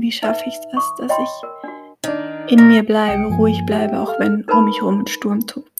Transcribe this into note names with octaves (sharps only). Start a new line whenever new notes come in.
D#4 B4 E5
C#6 D#6
C#5 D#5 G5 B5 C6
A#4
D4 F#4
D#3 D4 D#4
B2 A#4
C2 G#3 G5 D#6 C#7 D7
G2 F3 A#3 G#5
G4 E5 G5
A4 F5 F6
D#4 A#4 B4 A5 B5